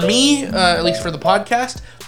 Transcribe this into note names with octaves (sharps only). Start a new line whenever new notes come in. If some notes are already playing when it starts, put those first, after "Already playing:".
B2 B4 D5
F#3 A3
B2 C#5 E5
F#3 C#5 E5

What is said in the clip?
me, uh, at least for the podcast,